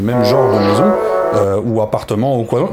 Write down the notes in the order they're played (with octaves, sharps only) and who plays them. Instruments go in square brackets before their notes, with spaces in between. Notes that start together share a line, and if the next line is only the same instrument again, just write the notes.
[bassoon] B2
C3
E3
F#3
A3
F#3
E3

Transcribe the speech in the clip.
même genre de maison euh, ou appartement ou quoi.